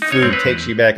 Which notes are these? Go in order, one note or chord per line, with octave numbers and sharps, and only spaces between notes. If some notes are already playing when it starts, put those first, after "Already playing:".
D#4
C#5
C4
B4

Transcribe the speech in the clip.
food Mhm. takes you back.